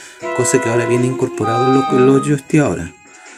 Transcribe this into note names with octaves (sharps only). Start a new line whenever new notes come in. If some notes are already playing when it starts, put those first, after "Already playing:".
F4 B4 E5
C4 G5 D#6
D#3 G#3